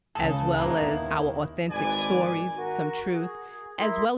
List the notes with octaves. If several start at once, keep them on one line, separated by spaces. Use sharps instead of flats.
C#2 C#3 G#4 A4
D#2 D#3 A#3 B3 E4
G#1 B4 D5 G#5
F#4 A#4
G#4
E4 A#4 C6 D#6